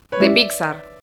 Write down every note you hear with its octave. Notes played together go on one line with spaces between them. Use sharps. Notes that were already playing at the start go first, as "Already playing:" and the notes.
B4 C#5
G#3 C#4 E4 G4 D5 E5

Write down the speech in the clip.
de Pixar.